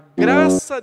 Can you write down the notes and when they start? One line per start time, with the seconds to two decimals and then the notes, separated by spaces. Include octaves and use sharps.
0.18 F2
0.29 F#2